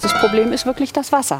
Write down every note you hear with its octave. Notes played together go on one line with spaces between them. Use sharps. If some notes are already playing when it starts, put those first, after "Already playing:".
E4
F5
F#5
G5